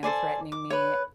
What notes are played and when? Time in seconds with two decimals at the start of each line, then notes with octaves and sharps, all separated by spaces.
0.03 A4 C5 D5 G#5
0.52 D6
0.70 B4 C#5